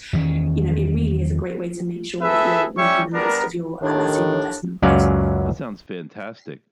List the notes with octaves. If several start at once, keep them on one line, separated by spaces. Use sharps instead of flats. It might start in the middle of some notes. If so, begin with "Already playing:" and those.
E2 D#3 C#4
G#4 A4 B4 E5
G3 C#4 C#5 E5 G5 C#6
G3 B3 D4 A#4
D#2 A2 D#3 D4
C#2 F#2 F#3 C#4 D5 F5